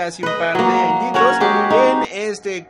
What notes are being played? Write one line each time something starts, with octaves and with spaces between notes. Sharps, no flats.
B4 D#5
F#3 A#3
C#4 F#4 A#4 C#5
G#3 F#4 G4
D#4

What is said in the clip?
hace un par de añitos. En este